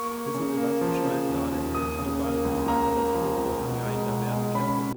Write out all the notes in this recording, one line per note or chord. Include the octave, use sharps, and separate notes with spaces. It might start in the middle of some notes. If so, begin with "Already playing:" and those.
Already playing: A#3 C#6
A#3
C#3
A#3
F3
C#3
D#2
D#2
A#3 D#6
C#3
A#3
C#2
A#3 A#5
A#3
F3
C#2
B2
G#3
B2
G#3
C#4 B5